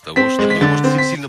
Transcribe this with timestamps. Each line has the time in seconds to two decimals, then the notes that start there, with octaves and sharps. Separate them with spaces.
0.16 C4 B6
0.39 G#3
0.50 B6
0.61 D3 A6
0.84 C4
0.98 B6